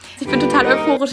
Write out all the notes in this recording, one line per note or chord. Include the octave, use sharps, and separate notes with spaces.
D#2 D3 G3 F4 G4 B4
D#4 A#4